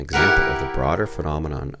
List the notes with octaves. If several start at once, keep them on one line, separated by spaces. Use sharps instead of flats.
E4 G4 A#4 B4 F#5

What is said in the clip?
example of the broader phenomenon